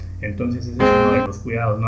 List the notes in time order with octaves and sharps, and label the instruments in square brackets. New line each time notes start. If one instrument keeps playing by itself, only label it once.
[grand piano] G#3 [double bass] C4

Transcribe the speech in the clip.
Entonces ese es uno de los cuidados, ¿no?